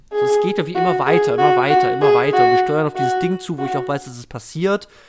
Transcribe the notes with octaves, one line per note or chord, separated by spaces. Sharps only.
G#4
F#4
G#4
F#4
F#4
G#4
F#4
F#4
F#4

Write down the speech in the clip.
So, es geht irgendwie immer weiter, immer weiter, immer weiter. Und wir steuern auf dieses Ding zu, wo ich auch weiß, dass es passiert,